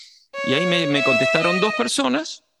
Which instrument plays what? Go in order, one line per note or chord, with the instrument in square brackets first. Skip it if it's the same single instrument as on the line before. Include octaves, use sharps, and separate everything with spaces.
[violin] C#5
E5
D#5